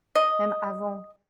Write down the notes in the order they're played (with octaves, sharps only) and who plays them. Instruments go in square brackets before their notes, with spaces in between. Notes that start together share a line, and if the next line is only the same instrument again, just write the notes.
[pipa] D#5